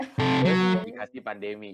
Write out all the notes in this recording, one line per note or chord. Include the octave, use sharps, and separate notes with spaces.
C3 A4
F#3